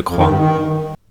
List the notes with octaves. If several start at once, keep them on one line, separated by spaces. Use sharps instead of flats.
F2
D#3
G2
D#3